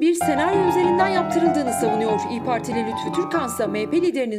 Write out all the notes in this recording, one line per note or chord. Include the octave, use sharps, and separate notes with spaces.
F2 F5 G5
A5 B5
C#3 F3 G#5 A#5
A5
G#5 A#5
G2 G#5 A#5
E5 F#5
D#3 E5 F#5
F5
F#2 E5 F#5
F5 G5
D3 F3
F#5 G#5
F#2 G#5 A#5
C#3 E3
F#2 G5 A5
A5 B5
D3 F3
C#6 D#6
F2 D6 E6
D3 F3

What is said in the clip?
bir senaryo üzerinden yaptırıldığını savunuyor. İyi Partili Lütfü Türkan ise MHP liderinin